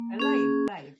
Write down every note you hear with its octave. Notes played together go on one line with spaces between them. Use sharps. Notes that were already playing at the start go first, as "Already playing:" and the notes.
Already playing: A#3
C#4 G#4